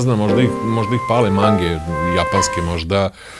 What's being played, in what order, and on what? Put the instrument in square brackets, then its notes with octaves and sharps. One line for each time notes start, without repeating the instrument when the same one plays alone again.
[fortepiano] G3 A#3 C4 [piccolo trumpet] C6
[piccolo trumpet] A4
[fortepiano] E5 G5 D#6
[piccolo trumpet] C5
[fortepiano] B5 C6